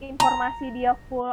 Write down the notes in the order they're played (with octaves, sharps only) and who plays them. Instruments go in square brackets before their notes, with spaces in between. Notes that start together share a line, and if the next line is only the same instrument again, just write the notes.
[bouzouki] A#5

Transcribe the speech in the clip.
informasi dia full